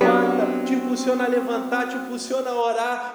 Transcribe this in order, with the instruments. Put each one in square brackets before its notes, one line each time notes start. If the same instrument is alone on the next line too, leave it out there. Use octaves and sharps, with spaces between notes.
[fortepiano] F#3 [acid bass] B3 [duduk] C4 [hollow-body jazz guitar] D4 G4 B4